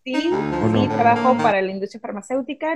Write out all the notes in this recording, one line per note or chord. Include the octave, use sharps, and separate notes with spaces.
D#4
D2
F3
D3
A2
A#3
D#3